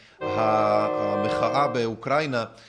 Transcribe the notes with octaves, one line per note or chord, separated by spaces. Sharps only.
D#3 F#4 C5 D5